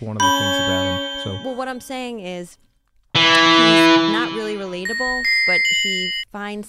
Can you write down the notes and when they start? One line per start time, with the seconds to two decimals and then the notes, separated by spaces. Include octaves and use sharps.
0.20 C#4 B5 G6 G7
3.16 E3
4.85 A#6
5.25 C7
5.65 F#7